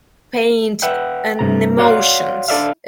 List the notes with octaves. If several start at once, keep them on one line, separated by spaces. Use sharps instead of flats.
B4 E5 F#5 G5
G2 C3 A#5
F#4 C#5 D5 F5 F#5 C6
D4 A4 D5 E5 F5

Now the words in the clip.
paint an emotions